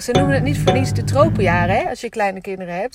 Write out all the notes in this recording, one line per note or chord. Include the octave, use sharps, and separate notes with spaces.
G#1 G2 D3 F#3
G#1 G2 D3 F#3
A#1 G#2 E3 A3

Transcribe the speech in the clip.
Ze noemen het niet voor niets de tropenjaren, hè, als je kleine kinderen hebt.